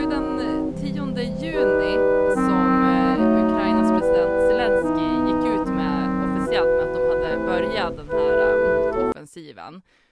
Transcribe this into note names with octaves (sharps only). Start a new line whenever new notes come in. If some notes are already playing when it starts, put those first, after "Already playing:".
Already playing: D#3 F#3 C4 D#4
C3 E3 G3
G3 D#4 G4 B4
D#3 F#3 C4
F#3 A3 D#4
G3 B3 E4 B4
E3 B3 D#4
D#3 F#3 C4
E3 B3 F#4 B4
C3 E3 A3 E4 B4
A3 E4 G4 B4
A2 F#3 B3 F#4 A4